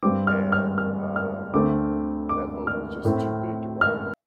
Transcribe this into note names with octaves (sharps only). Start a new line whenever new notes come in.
G2 G3 C4 D6
F6
F6
F6
F6
D2 D3 A3 C4 D6
D6
F6
A2 A3 C4
F6